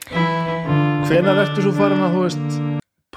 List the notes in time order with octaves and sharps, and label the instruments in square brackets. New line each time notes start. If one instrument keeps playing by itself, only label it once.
[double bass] E3 [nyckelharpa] E4
[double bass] D3 [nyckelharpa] F4
[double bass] D3 [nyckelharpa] D4
[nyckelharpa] D4
[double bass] D3 [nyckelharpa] A#3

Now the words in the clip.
Hvenær ertu svo farin að þú veist